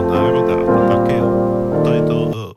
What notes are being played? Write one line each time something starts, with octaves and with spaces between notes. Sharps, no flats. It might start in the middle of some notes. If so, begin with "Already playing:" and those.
Already playing: F3 A3 C4
F3 A3 C4
A#2 G3 C4 F4 A#4
A#2 G3 C4 F4 A#4
D#3 A#3 F4 A4 D5